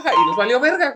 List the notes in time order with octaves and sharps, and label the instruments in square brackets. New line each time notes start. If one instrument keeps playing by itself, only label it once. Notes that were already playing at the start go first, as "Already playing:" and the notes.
[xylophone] A#5 C6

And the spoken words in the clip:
ja, y nos valió verga.